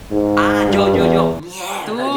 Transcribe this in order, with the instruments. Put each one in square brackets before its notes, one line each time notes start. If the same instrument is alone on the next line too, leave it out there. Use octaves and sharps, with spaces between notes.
[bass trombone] G#2
G2
E2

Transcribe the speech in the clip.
Ah, yo, yo, yo. Mierda, Tú.